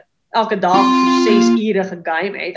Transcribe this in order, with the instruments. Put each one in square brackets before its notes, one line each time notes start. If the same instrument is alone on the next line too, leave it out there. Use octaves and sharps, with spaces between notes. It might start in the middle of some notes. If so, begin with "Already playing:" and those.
[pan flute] C4 [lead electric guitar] F4 C6
[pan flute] A#3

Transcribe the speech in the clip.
elke dag so 6 ure gegame het.